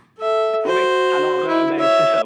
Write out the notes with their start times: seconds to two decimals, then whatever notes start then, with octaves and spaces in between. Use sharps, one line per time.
0.19 A4 E5
0.62 F#4 C5
1.47 E4
1.79 C#5 E5